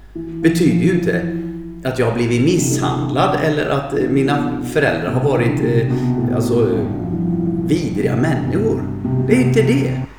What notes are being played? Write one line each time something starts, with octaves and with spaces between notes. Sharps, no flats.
E3
F3
E3
E3
E3
D3
C3
D3
E3
D3
B2
C3
D3
E3
D3
C3
B2
A2
G2
G2
F3
E3
E3
D3
C3
B2
G2
C3
B2
C3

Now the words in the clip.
betyder ju inte att jag har blivit misshandlad eller att eh, mina föräldrar har varit eh, alltså, vidriga människor. Det är ju inte det.